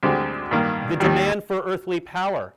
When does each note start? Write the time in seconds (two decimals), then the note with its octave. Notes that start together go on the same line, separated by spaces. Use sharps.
0.03 D2 D3 G#3 C4 G4
0.51 G2 D#3 A#3
1.00 D#2 D#3 G3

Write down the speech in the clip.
The demand for earthly power.